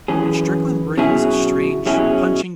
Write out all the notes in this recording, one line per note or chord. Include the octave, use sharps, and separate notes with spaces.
F#2 E3 C#4 G#4
B2 F#3 C#4 E4 G#4
B2 F#3 C#4 E4 G#4